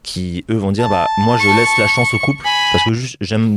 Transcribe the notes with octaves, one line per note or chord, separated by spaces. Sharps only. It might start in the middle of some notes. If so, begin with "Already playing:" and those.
A5
C#6
G#5 B5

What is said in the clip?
qui eux vont dire bah moi je laisse la chance au couple parce que j'aime